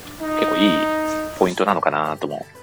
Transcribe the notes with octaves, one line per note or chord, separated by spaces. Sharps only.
D#4